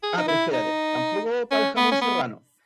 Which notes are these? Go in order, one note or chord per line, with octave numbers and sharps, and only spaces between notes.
G#4
D#4
E4
D#4
C#4
B3
C#4
B3